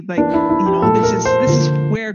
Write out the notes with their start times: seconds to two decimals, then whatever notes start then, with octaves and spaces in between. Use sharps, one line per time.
0.18 E3 A#3 D4
0.34 E4
0.50 E4
0.66 G4
0.82 A#2 F3 A3 A4
1.03 A#4
1.25 C5
1.47 D3 F3 A#3